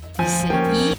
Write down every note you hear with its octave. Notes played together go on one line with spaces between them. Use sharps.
F3 G#5
A#3 C#4 G5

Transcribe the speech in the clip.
dice, y